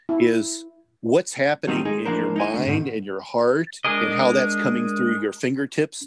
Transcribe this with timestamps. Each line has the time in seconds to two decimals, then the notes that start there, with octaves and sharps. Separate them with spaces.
0.09 E4
1.67 D#3 F#3 G3 C4 D#4
1.85 G#3 D#4 G#4
2.05 E3 F3 A#3 D4 A#4 C5
2.36 D#4 E4 G#5
2.54 C#2 D3 A3
2.67 G#2 B2 D3 D#3
3.85 G#3 D4 G#4 A#4 D#5